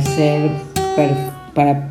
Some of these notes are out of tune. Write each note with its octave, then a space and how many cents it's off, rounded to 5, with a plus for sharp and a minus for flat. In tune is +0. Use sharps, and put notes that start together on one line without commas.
G4 +0
G4 -45